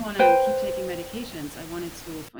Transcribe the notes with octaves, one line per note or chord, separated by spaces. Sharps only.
B4 C5 G5